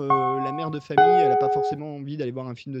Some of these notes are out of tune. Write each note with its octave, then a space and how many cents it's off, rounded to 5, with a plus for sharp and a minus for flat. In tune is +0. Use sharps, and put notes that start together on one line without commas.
F#5 +0 C#6 -35
G#4 +0 F#5 +15